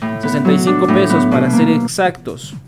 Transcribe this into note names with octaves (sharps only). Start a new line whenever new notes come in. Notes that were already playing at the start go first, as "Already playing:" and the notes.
A2
B3
F#3
D4
A2
B3
B2
A#3